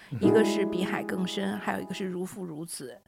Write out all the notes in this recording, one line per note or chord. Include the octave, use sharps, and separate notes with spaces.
G3 G#3 D4 E4 F#4 G#4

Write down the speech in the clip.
一个是比海更深，还有一个是如父如子。